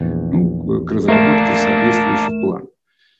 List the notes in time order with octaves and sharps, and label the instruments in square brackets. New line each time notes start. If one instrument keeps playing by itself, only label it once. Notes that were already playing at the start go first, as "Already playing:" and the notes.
[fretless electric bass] A#1 E2
[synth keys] A3 A#4 E7 [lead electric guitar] A#3 D4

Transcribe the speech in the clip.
ну, к разработке соответствующих планов.